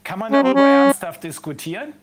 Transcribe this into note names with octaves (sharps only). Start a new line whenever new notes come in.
C#4
C4
C#4